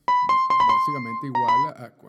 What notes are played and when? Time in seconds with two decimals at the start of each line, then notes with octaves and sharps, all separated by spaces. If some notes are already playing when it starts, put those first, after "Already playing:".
0.08 B5
0.29 C6
0.50 C6
0.60 B5
0.69 C6
1.35 A#5
1.48 B5